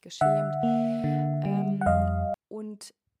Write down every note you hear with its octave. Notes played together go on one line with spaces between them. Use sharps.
D3 E5 F#5
A#3
D3
G3
F#5
F2 D#5 F5